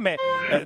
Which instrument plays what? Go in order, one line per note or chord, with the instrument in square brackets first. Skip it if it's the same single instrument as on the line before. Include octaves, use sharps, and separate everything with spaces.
[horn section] G#2 F3 C5